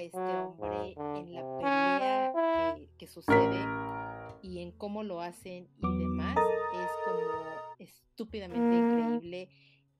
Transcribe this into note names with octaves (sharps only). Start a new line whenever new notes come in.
F#3
G#2
D3
C3
C#4
C4
E4
A1 A#4 B6
E2 F#3 B3 D6
A4 A#4 D#5 A#5 D#6 A6
A#3